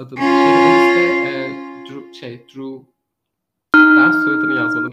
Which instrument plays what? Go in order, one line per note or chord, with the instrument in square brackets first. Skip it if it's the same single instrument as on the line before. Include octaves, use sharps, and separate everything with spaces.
[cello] C#4 F4
[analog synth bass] D#4 [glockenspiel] F6